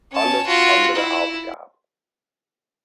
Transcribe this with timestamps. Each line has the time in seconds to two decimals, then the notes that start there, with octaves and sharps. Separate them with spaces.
0.12 C#4 A5
0.47 F4 F#4
0.95 E4